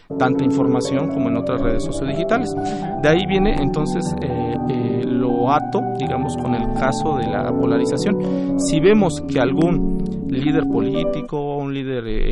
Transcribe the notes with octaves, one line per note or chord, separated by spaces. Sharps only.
F#2 A4
B4
C#3 A4
G3 B4
F#2 C#5
F#2 E5
C#3 D5
G2 C#5
E3 D5
G3 E5
G2 F#5
G2 F#5
E3 G5
E2 F#5
D3 G5
F#3 A5
B3 G5
E2 A5
D3 G5
B2
G3
C#4
B2 G5
B2 F#5
G3 F#5
E2 G5
A5
B2
G5
A3
A5
D4 G5
E2 G5
B2 B4
F#2 A4
D3 B4
F#3 B4
C#4 C#5
F#2
D5
D3
E2
C#3
F#3
A3
E2
C#3
C#3 F#5
G3
B3 D5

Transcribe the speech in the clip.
tanta información como en otras redes sociodigitales. De ahí viene entonces eh, eh, lo ato, digamos, con el caso de la polarización. Si vemos que algún líder político, un líder